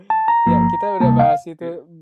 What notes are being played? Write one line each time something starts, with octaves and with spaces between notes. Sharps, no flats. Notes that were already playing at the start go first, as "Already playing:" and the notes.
A5
A#5
G1 G2 F3 A#3
D2 C3 G3 A#3 A5
F5